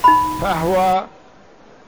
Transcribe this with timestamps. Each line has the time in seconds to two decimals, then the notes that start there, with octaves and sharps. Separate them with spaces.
0.04 D#4 B5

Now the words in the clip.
فهو